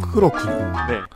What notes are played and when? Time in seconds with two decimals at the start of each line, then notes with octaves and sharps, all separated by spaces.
0.20 B4 F5
0.33 D#4 D6 F6 G#6
0.47 A3 C4 D4 A4 C#5 E5
0.59 E4
0.74 G#5 A#5 C#6 D#6 G6 A6
0.89 E6 G#6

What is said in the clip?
그렇군요. 음. 네.